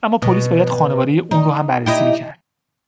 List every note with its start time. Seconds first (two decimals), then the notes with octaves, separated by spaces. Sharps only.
0.22 B2
1.31 D#4
1.86 D#4 E4 G4